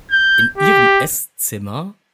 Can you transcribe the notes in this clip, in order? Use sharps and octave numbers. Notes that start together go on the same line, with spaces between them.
G6
G4